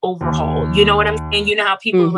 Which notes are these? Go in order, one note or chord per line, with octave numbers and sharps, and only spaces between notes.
D#2